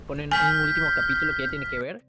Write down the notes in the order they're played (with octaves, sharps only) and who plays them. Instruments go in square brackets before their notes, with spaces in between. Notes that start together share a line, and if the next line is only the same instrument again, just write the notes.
[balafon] G#5 [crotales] F6 B6 [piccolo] G6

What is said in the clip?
ponen un último capítulo que ya tiene que ver